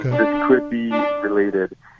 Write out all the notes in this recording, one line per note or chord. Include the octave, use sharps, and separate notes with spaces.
D4
D4